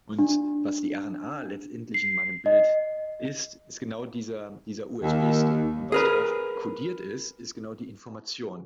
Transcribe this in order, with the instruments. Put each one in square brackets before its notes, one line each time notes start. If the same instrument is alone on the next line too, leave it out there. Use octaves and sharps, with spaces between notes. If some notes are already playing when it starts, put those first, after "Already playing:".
[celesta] D4
C7
D#5
[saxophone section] D#2
[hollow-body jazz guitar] G#4 A#4 B4